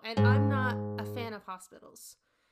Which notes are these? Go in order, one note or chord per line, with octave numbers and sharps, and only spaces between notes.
G#2